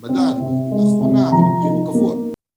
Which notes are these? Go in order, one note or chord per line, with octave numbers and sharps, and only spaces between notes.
C4
C3
G#3
C3
F3 A#5
D#4
A#3